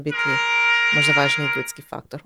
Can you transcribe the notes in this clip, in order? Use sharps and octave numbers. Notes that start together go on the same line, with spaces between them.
G#3 A#4